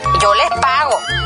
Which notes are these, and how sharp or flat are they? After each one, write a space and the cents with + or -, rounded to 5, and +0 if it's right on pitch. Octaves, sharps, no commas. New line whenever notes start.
C#6 +45
F5 +5